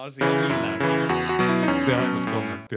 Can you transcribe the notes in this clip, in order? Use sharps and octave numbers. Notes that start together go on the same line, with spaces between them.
C#3 E3
F#2 E4
C#3 E3
E2 F#4
F#4
B2 F#3
E4
D#4
E2 C#4
B2 F#3
A2